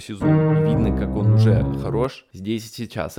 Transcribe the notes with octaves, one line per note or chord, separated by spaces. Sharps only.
D#3
C2
A2
C#2